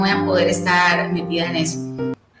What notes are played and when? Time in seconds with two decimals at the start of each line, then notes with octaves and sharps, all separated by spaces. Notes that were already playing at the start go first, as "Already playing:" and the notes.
Already playing: F3 G4
0.12 G2
0.39 F3
0.66 F3
0.91 F3 G4
1.18 F3
1.45 C3
1.72 C3
1.98 C3 A#4